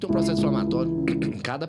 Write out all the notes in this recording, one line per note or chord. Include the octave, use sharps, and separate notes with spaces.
C#2 E4
C#2
E3
C#3